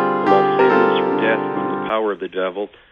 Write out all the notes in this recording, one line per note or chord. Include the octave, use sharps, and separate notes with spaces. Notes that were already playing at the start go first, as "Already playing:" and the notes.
Already playing: D3 G3 C4 F4 G#4
D3 G4
A#4
G3 C4 F4 A4
D3
G3 C4 F4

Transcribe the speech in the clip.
from all sins, from death, and from the power of the devil,